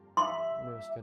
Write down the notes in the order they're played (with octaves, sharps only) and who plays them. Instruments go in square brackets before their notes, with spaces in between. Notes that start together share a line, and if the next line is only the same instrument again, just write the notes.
[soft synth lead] E5 [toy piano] C6